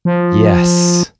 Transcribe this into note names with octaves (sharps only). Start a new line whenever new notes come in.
F3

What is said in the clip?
yes.